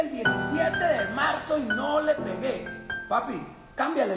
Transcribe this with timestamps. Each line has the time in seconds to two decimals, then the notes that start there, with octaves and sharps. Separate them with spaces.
0.25 E2 B2 G3 F#6
0.74 G6
0.99 G6
1.70 F#6
2.18 C3 F3 A3
2.66 G6
2.90 G6